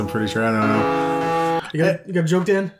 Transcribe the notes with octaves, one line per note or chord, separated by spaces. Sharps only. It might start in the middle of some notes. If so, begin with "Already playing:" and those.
Already playing: E3
C#3
E3
E3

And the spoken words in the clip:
I'm pretty sure. I don't know. You got, you got a joke, Dan?